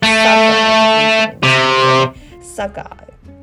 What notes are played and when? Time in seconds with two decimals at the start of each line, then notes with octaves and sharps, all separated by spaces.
0.03 A3
1.43 C3